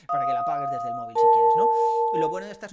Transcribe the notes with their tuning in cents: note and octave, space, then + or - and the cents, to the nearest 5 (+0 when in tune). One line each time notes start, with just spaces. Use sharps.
F5 +0 D#6 +0
A#4 +0 A5 -5